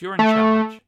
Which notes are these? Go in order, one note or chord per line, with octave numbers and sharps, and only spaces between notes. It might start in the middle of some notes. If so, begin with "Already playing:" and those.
A3